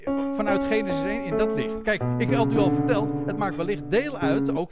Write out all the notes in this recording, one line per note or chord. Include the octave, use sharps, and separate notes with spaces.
C#4
C#4
C#4
A3
B2
C#3
D3
C#3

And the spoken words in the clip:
vanuit Genesis 1 in dat licht. Kijk, ik had u al verteld, het maakt wellicht deel uit ook